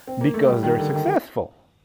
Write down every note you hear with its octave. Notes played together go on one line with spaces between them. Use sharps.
C4
A#3
A3
G3
D#3
D3
D#3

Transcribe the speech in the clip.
because they're successful,